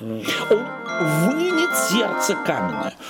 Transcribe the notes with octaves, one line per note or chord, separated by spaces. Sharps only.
D#3 G3 D6 F6 C7
D#4
D4
C4
A#3
F3 A3 D6 F6 C7
G3 A#3 D6 F6 C7
A3 C4
D4 F4
F4
C4 D#4 D6 F6 C7
A#3 D4
C4 D#4
A3 C4 A5 D6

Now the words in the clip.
Mm. Он вынет сердце каменное,